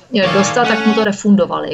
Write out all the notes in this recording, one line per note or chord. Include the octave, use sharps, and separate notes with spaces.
D#3 A4 C#5 D5 F5 G#5
A3 C#4 F#5 F#6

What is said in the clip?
dostal, tak mu to refundovali.